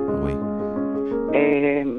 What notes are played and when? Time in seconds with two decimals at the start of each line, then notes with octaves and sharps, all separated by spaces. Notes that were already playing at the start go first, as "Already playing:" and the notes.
Already playing: C#4 F4 G#4
0.08 G#3
0.25 G#4
0.42 G#3
0.60 G#3
0.76 C#4
0.94 G#4
1.11 A#3
1.28 D#4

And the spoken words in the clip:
רועי? אה,